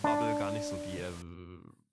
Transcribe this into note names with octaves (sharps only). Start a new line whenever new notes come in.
D4